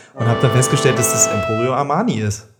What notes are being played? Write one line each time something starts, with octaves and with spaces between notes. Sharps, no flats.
C3 E3 A3 D5
E5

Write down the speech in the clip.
Und habe dann festgestellt, dass das Emporio Armani ist.